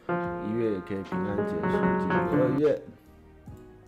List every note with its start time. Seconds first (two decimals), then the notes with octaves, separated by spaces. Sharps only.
0.09 F3
1.12 F#3
1.38 G#3
1.63 F#3
1.73 G#3
1.83 F#3
2.10 F#3
2.15 F3
2.33 D3